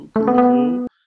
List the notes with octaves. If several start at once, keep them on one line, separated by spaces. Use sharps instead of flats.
A3
B3
B3